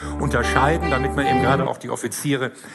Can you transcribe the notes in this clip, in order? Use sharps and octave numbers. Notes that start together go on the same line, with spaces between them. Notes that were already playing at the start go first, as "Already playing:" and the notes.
Already playing: D2 D3
G4
G4
F2 C#3 E3 G4